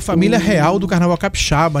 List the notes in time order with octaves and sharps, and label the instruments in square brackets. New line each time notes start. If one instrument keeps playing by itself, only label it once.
[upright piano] A#1 E3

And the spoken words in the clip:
família real do Carnaval Capixaba,